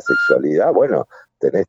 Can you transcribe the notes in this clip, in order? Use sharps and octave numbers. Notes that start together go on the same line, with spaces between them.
F6